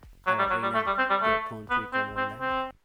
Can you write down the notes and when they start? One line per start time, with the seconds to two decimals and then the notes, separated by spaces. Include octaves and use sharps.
0.27 F#3
0.39 G3
0.50 F#3
0.63 G3
0.74 A3
0.87 G3
0.98 C4
1.10 G3
1.22 A3
1.70 B3
1.93 C4
2.17 C4
2.41 C4